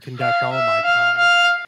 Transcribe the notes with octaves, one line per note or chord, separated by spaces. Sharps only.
F5
E5
F5
F5